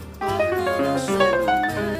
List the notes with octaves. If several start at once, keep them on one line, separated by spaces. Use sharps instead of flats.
G4
D#5
F#4
C#5
C#3
C4
G3
C#5
C5
F#5
A6
G#3